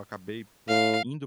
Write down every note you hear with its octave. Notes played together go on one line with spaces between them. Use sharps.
A2 F5